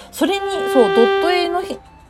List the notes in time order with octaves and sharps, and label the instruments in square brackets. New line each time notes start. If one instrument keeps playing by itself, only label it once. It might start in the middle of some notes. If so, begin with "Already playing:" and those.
[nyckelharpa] G4